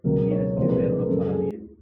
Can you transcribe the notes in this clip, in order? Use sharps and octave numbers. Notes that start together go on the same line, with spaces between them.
C#2 B2 F#3 A#4
C#5
C2 A#2 F3 G#3 C5
B4
A#4
F#2 C#3 F#3 A4
G#4